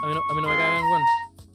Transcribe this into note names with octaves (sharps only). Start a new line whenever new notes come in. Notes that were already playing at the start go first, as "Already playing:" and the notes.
Already playing: C#6
G#3 C4 F4 C6
A#5